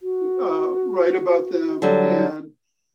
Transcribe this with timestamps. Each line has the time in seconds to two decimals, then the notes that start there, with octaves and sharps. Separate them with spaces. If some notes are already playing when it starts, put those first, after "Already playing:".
0.01 F#4
1.82 D3 F#3 G3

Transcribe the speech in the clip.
uh, write about them and